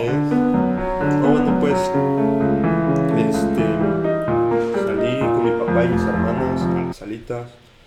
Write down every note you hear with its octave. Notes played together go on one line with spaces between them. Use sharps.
D3
B3
F#2
F#3
D3
B3
F#2
F#3
C#3
A3
C#2
E3
C#3
A3
C#2
E3
G3
D#4
A#2
A#3
G3
D#4
A#2
A#3
F2
F1
F1
C3
F2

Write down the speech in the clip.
es. No, bueno, pues Este, salí con mi papá y mis hermanas a las salitas,